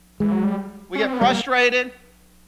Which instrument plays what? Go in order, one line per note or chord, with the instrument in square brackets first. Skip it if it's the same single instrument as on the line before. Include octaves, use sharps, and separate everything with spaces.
[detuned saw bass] E3 [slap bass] G#3
[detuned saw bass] F#3
G3
C#4
C4
B3
[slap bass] G3 [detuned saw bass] A#3